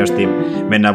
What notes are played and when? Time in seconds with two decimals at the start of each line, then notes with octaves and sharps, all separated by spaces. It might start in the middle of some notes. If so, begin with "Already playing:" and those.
Already playing: F3 F4
0.09 B3
0.24 D4
0.38 E3
0.53 G3